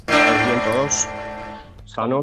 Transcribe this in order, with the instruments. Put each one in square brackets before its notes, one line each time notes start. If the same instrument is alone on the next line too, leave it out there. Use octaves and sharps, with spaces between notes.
[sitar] G#2 D4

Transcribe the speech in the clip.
¿Estáis bien todos? ¿Sanos?